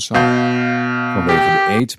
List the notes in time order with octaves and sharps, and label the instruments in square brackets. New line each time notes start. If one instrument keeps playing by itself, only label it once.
[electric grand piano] B2 F5 G6
[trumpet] G4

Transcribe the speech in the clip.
Saul, vanwege de eed